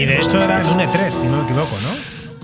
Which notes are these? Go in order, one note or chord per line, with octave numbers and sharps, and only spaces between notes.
E2 B4
E5
B2 F#3 A5
A5
E2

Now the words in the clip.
Y de hecho era en un E3, si no me equivoco, ¿no?